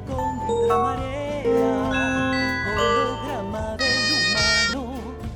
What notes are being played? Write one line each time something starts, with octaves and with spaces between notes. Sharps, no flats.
A5
A#4
F#5 C#6 E6
C4 A#4
F#6 G#6 E7
B6
A#4 D5 C6 D6 F#7 G7
D#5
A#4